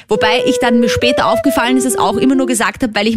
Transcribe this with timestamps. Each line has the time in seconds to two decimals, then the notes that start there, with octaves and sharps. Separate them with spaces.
0.14 B4
1.01 D5
1.24 E5
1.44 E5
1.67 G4
1.89 G4
2.10 G4
2.31 F4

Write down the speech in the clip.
Wobei ich dann mir später aufgefallen ist, es auch immer nur gesagt habe, weil ich